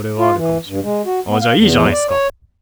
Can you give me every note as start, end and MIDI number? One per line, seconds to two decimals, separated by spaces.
0.19 0.35 65
0.35 0.58 52
0.67 0.80 43
0.83 1.02 56
1.06 1.20 66
1.27 1.38 59
1.41 1.53 77
1.56 1.90 40
1.91 2.06 74
2.09 2.27 73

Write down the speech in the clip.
それはあるかもしれない。あじゃあいいじゃないですか。